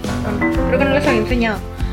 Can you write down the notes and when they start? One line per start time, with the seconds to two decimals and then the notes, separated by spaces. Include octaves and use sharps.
0.08 G1
0.24 G1
0.41 E2 E4
0.58 C4
0.74 G3
0.91 D3
1.07 F3 F4